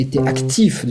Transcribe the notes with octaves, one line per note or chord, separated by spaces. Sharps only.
C3